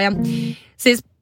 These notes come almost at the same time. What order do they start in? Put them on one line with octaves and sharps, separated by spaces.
F3 G3 A#3 D3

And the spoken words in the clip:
Ja siis,